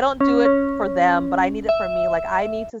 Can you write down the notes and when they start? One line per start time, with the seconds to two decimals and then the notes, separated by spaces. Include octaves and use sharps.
0.21 C#4
0.45 C#4
1.69 E5